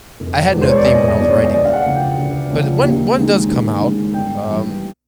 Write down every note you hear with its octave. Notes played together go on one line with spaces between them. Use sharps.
F1
E2 B2 G#3
C5
C#5
D5
F1 D#5
D#5
E2 B2 G#3 D5
C#5
D#5
D2 D5
F5
F#5
C#3 F3 A3
G5
D2
C#3 F3 A3
D#2
G#3
D#3
D#2
D#3 G#3
G1 G5
G2 E3 A3